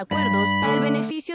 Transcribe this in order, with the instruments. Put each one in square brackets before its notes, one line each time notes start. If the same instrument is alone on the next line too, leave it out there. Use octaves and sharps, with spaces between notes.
[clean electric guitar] G2 [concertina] B5
[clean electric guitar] D3 [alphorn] A3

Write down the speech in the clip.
acuerdos para el beneficio